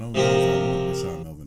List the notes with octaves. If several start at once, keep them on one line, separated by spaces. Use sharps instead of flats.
C3 F3 C4 G4 A#4